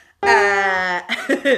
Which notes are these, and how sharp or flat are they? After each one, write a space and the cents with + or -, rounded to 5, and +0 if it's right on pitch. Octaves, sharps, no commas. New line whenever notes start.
G4 +35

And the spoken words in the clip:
Eh,